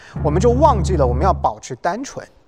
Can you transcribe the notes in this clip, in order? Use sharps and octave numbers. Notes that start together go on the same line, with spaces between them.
D2 C#3 E3